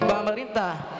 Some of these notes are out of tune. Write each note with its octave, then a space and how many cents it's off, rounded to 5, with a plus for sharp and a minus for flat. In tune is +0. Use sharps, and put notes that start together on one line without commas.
A3 +0 F4 +20 C#5 +0